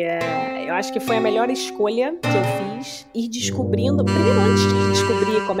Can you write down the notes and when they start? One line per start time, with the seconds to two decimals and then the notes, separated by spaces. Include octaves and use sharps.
0.21 C4
1.08 F#4
2.23 A#2 C4 D4
2.44 C#3
3.41 G2 A#2
4.07 G3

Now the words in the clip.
é, eu acho que foi a melhor escolha que eu fiz, ir descobrindo, primeiro antes de descobrir como